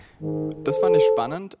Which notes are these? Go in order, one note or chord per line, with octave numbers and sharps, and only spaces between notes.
G#2 D#3
A4 C5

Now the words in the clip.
Das fand ich spannend.